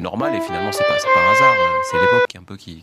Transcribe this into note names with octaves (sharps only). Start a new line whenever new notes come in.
E4
G4
D5
C5
B4